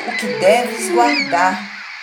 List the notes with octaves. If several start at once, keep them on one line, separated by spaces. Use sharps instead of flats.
B4
A4
B4
B4
A4
F#4
F4
D4
C#4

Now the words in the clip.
o que deves guardar,